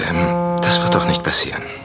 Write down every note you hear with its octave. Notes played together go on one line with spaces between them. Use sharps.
F3